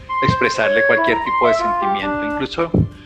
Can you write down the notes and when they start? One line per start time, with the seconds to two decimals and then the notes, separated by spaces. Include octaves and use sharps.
0.09 C6
0.30 C5
0.63 C#5
0.97 E4
1.12 A#5
1.26 C6
1.44 E5
1.59 F4
1.81 G4
2.02 D4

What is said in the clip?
expresarle cualquier tipo de sentimiento, incluso